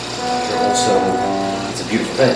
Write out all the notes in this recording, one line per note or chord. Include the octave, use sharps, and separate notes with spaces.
B3
B3
G2
G2
A#3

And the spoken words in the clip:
you're also it's a beautiful thing.